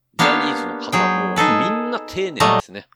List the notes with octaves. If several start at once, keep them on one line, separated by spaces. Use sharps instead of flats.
A#3 B3 D4 G4 C#5 F5
F#3 G#4 G5
D#4 G#4 A4 B4
A#2 F#3 G3 A3 D#5